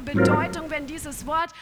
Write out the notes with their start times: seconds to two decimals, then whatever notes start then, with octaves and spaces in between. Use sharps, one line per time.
0.14 G#2 F#3 C4 F4 A#4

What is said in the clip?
Bedeutung, wenn dieses Wort